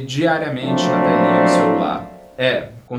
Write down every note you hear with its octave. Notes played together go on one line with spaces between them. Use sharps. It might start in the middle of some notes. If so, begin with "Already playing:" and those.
F3 F#3 A3 A#3 C4 D4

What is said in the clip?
diariamente na telinha do celular? É, com